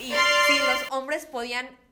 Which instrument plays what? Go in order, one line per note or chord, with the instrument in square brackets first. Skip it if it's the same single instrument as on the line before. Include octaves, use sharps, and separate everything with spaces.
[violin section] D5 C6 F6 C7